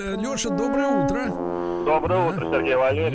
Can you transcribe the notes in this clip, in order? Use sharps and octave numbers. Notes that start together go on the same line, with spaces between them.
A3
C#4
F2
E2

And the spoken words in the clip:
Леша, доброе утро. Доброе Да. утро, Сергей Валерьевич.